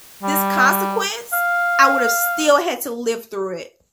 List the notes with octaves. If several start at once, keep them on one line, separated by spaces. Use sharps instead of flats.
G3
F5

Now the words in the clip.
this consequence, I would have still had to live through it